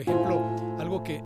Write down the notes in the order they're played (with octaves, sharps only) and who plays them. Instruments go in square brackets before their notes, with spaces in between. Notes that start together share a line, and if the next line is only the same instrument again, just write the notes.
[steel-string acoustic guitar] A2 [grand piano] E4 C5 G#5 [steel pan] F4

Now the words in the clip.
ejemplo, algo que